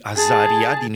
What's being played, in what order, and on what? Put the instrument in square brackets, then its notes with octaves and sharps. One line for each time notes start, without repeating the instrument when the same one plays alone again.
[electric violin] G#4 A5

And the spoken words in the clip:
Azaria, din